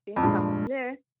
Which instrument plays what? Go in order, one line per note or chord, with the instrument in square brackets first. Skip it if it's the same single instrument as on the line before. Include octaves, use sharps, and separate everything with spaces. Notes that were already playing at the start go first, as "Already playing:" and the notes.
[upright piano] F2
[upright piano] G2 [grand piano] A#2 F3 G#3